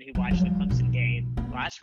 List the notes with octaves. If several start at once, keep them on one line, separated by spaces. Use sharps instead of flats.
F#3
F3 G3
B1 B2
B3